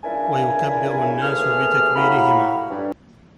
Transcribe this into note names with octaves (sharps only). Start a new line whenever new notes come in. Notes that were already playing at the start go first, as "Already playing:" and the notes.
C#2 C#3 D4 E4 A#4 G#5
D#2 A3 B3 G#4 F6
A2 F#4 G4 F5 A#5 B5
G2